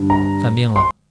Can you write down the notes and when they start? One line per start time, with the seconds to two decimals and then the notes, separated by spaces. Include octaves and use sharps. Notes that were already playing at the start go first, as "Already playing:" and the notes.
Already playing: G2 D3 G3
0.10 A#5
0.76 C6